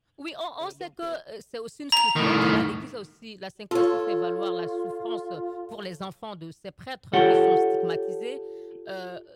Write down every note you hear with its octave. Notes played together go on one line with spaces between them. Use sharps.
A#5 F7
A2 D#3
F4 A4 C#5
F4 G4 A4 C#5 F#5 G5